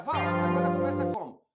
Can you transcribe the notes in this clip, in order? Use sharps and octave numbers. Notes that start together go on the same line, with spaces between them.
G2 F3 F4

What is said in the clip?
Val, a semana começa como?